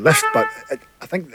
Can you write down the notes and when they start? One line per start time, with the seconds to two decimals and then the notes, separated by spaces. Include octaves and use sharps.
0.07 G4
0.11 G#4
0.22 A4
0.32 A4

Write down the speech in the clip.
lift, but it, I think